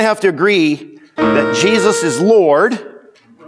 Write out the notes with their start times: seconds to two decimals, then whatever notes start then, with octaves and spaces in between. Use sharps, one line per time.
1.18 A2 D#4 A#4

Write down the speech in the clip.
to have to agree that Jesus is Lord.